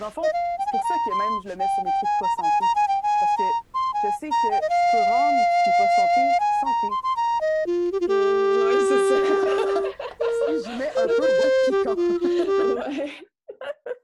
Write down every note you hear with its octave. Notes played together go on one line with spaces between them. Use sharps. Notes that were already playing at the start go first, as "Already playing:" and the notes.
D#5
F5
G5
G#5
G5
A#5
C6
G5
G5
G#5
A#5
A#5
G#5
A#5
G#5
G5
G#5
A#5
C6
G#5
A#5
G5
D#5
F5
G#5
A#5
C6
C6
A#5
D#5
F4
G4
F4
G4
A#4
C5
A#4
C5
G4
G4
F4
F4
G4